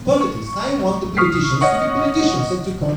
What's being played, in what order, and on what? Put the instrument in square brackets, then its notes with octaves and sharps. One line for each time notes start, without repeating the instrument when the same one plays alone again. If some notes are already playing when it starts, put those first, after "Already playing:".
[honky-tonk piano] C#6
C#6 D#6 F6 B6 C7
C#5 D#5 F#5 C#6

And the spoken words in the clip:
politics. I want the politicians to be politicians and to come